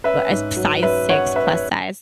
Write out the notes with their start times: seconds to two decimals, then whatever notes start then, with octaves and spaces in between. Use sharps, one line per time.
0.04 C#4 B4 E5
0.30 G#2
0.57 F#3
0.83 C#4 B4 E5
1.09 C#4 C#5 F#5
1.36 C#4 B4 E5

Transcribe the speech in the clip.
size six plus size.